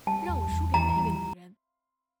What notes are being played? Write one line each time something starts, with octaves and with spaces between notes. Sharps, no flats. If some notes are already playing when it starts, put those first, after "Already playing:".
G3 A5
E2
E2
E3 A#5
G3